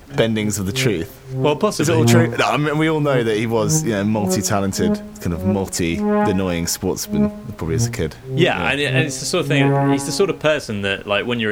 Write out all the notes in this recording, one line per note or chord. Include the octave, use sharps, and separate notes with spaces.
C#3
C3
C3
C3
A#2
C#3
D#3
F#3
G#3
F#3
G#3
G#3
A#2
C3
C3
C#3